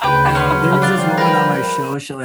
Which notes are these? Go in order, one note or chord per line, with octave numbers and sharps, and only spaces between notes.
D2 C#3 B4 G5
C#4 B4 C6
C#3 F#3
D4 F4
F3 G3
A#4 B4 G5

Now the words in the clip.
uh, there was this woman on my show, Shellye.